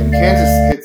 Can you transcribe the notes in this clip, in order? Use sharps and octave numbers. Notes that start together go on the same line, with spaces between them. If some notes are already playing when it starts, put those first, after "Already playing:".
Already playing: D2 D3 A3
D5 F5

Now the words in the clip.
And Kansas hit.